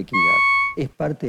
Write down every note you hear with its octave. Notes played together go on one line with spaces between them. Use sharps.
C#6